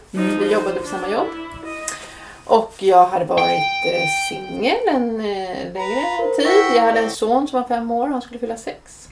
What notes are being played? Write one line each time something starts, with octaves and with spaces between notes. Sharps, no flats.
F3 D#4
C5
D4
E4
D#5
G5
B4 A#5
A#4 C5
E4 E5 F#5 G5 C#6 A#6
C4 D5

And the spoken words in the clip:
Mm. Vi jobbade på samma jobb. Och jag hade varit eh, singel en eh, längre tid. Jag hade en son som var fem år, han skulle fylla sex.